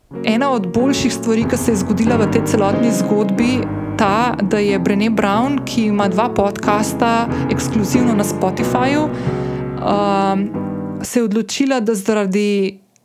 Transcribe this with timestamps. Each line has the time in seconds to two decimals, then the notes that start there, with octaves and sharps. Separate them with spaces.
0.11 C#3 F#3 A#3
0.77 A#2 F#3 A3 C#4
1.41 F#1 E2 C3
2.06 G#1 G2 D#3 G3 A#3
2.71 C#3 E3 G#3 C4 D#4
3.37 G#1 G2 D#3
4.03 D#2 C#3 E3
4.68 F2 C3 E3
5.33 C2 B2 G#3 C#4
5.97 A2 F#3 A3
6.63 F2 C#3 E3 G#3
7.28 F1 E2 C#3 E3
7.93 G2 D3 F3 G#3
8.58 C2 A#2 F#3 B3 D#4
9.23 C#2 B2 F#3
9.89 G#2 E3 G#3
10.54 G2 D#3 G3 B3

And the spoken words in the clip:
ena od boljših stvari, ki se je zgodila v tej celotni zgodbi. Ta, da je Brené Brown, ki ima dva podcasta ekskluzivno na Spotifyju, um, se je odločila, da zaradi